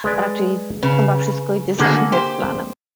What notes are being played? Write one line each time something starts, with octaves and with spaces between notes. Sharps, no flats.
G#3 B4 D5
C#3 B4
D3 A#3 F#4 G#4 A#5
G4 C5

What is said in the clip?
raczej chyba wszystko idzie zgodnie z planem.